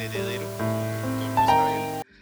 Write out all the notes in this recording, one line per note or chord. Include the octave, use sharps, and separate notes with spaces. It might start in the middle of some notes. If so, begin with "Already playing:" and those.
Already playing: A2
G3
A2
C4
A5
D#3 G5 A#5